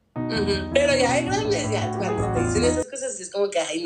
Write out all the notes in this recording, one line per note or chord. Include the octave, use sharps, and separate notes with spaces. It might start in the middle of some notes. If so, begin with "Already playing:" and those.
B2 D#4
E2
E2
E2 E4
B2 D#4
C#4
B2
C#4
A1 D4
A2
A2
A2 F#4
F#3 G4
G#4
A1
F#4
E2 F4
E2
D#4